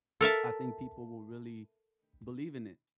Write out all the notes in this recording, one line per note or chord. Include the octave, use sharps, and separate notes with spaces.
A4 A#4 E5 A5